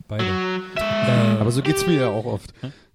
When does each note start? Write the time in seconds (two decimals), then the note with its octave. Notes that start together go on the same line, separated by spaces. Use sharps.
0.20 F#3
0.77 G#3 E5
1.66 G4